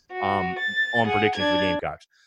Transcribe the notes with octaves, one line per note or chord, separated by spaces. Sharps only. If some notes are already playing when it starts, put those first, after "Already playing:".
F#4
A6
G#4 F#5
D4 G#6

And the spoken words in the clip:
um, on predictions for the Gamecocks.